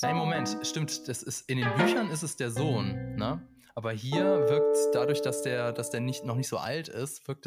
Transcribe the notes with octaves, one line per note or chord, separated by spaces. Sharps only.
B3
D#4
G3 G4 G#4
A3 F4 A#4 C5 D#5 F5
B5
B1 B3 C4 G6 A6 C7
D4 A4